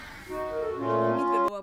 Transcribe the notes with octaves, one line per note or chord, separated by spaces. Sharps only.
D#4 F#4
A#4
A4
F#4
A#2 A3 C#4 F4